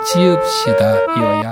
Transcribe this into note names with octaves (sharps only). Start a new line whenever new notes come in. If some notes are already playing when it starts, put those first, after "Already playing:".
Already playing: A4
C5
A#4 C#5
A#4
E4
D#4 D5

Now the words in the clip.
지읍시다 이어야